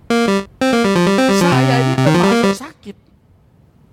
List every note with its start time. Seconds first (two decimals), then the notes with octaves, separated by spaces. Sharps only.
0.10 A#3
0.28 G3
0.61 C4
0.73 A#3
0.84 G3
0.96 F3
1.07 G3
1.18 C4
1.29 G3
1.41 F3
1.52 C3
1.97 C3
2.06 D#3
2.15 F3
2.23 G3
2.32 A#3
2.43 G3